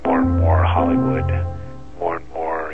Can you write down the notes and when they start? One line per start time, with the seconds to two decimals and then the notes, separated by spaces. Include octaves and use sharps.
0.05 A#3 C4
0.23 F2
0.42 A#3
0.61 A#3
0.78 A#3 C4
0.97 C3
1.15 F2